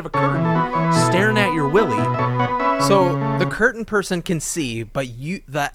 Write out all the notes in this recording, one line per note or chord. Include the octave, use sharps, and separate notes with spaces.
C#3 A4 C#5
E3
A4
B3 F#4
E3 C#5
B4
B2 E4 A4
B2
B3
B3
B3 E4
B2 E4
E5
B2 A4 C#5
B3 C#5 F#5
C#4 B4 E5
C#3
C#3
A3